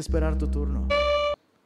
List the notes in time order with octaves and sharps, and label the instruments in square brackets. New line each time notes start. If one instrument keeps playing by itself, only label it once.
[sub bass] C2
[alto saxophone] D5